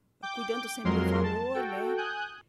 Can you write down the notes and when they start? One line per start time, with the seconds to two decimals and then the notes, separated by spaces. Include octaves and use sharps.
0.22 G5 D6 G6
0.85 F2 F#3 G#3 A#4 C6
1.24 A5
1.54 F#4 A4 G5
1.97 G#5 D#6 F#6 G6